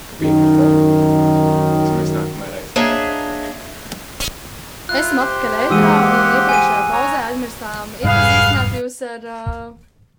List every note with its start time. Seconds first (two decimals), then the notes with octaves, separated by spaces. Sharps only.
0.22 F#2 D#3
2.76 A#3 D4 G#4 C#5 D#5 E5
4.89 E4 F4 F#6
5.19 G4 C5
5.70 G#2 E3 G#3 A#3 F#5 D#6 E6 D#7
6.14 F#6
6.49 G#5 D#7
6.92 C#5 A#5
8.03 F1 G#2 G3 B3 G#4 F5